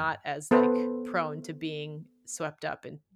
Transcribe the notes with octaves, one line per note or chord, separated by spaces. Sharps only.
B3 A4 B4 C5